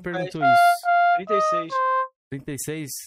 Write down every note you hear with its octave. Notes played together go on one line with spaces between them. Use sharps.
F5
F5
D#5
C5